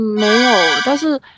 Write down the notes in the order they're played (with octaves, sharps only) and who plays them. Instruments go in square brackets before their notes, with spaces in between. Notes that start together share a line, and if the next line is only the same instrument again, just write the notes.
[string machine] F#5 B5 D6 G6 G#6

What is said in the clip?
没有，但是